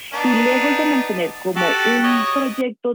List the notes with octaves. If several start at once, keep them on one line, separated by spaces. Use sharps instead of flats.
B3 D4 D#4
F#4 G4 A4
C#5 D#5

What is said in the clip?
Y lejos de mantener como un proyecto